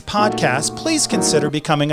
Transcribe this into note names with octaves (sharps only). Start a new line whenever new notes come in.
A#2 A3 D#4 F#4
A2 F#3 A#3 D#4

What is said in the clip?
podcast, please consider becoming